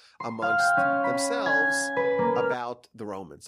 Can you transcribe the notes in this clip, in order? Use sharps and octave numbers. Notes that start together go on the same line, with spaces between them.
C6
F5
G5
C#4
B5
G#5
B4
A#3
F6